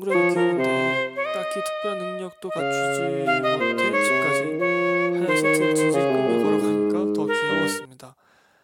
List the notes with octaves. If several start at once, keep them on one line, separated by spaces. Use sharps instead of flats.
C5
F3 C#5
F3 A#4
C3 C5
C#5
D#5
D#5
C#3 F5
C3 F5
D#5
A#2 C5
C5
G#2 C#5
C3
C#3
D#3
F3 C#5
D#3 C5
C#5
C5
C5
C#3 G#4
C3
A#2
G#2
G#2
A#4
G2